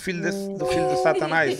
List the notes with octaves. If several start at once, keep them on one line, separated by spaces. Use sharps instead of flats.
G3
F#4 C5